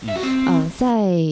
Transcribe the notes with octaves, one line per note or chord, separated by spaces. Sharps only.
E5
F#4
C4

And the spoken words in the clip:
嗯，呃，在